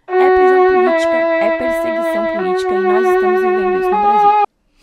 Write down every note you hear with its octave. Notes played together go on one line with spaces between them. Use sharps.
F#4
E4
E4
F#4
G#4